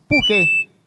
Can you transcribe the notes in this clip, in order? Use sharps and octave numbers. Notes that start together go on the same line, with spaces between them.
D7
F#7
E7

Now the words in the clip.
Por quê?